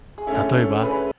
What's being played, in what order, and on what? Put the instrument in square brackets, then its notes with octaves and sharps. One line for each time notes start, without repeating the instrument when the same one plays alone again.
[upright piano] G#4
[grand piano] D3 A3 C#4 E4 [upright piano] A4
[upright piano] A4
G#4 B4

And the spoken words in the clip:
例えば